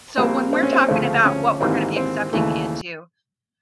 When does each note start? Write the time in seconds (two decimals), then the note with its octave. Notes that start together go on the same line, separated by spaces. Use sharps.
0.17 A#1 A#2 G3 A#3 C4
0.53 C4
0.63 C#4
0.73 C4
0.88 D2 C#3 F3 A3 C4
1.25 C#4
1.61 G#1 G#2 E3 G3 A#3 C4
1.96 C4
2.33 D#2 C#3 E3 A3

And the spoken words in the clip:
So when we're talking about what we're going to be accepting into